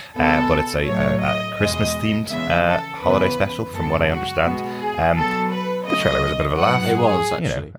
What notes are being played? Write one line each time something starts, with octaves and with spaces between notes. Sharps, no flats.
B2 G#3 B3 A4
A2 F#3 A3 C#5
D#5
E2 B2 G#3 D#5
C#3 E3 G#3 B3 E5
A4
E2 C#3 E3 B3 B4
F#2 C#3 G#3 B3 A4
F#4
B2 G#3 B3
G#4
B2 F#3 B3 A4
B4
C#3 F#3 A3 D#5
G#2 F#3 B3 F#5
G#4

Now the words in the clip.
Uh, but it's a, a, a Christmas themed uh, holiday special, from what I understand. Um, the trailer was a bit of a laugh. It was, You know, actually.